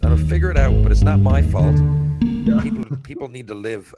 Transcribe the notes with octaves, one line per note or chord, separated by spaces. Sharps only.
D#2
G#1
G2
D#2
D3
A#3
A3